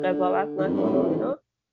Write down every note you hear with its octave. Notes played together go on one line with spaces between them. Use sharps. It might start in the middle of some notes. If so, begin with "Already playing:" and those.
Already playing: D3
D#3
F2
G2
A2
C3
F3
D#3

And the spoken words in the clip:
قضاوت نکنه و اینا.